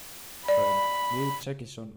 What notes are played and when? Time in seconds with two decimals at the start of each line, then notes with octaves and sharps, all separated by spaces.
0.48 D5 B5